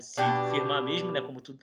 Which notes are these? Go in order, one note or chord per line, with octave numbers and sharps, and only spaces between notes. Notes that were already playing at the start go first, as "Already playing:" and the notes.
B2 D4 G4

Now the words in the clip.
se firmar mesmo, né? Como tudo